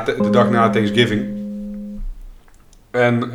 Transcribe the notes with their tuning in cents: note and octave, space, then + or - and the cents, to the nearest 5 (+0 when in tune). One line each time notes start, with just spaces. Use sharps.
G#3 -20 C5 +0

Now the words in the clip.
de dag na Thanksgiving. En